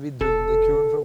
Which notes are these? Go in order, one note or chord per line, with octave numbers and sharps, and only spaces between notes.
E1 A4